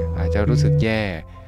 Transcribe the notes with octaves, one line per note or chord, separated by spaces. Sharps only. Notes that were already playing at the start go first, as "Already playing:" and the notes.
Already playing: E2 B4
E2
D3